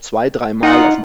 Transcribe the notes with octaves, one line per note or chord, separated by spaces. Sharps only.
D#4 F4 F#5